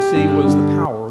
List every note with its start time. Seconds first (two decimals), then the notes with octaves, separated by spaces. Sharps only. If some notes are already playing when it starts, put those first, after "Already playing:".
Already playing: G4
0.15 G2
0.44 D3 G3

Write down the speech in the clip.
see, was the power.